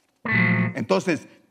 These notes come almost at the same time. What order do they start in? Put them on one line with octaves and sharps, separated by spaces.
A#3 A3 A#2 F#3 F3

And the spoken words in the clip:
Entonces,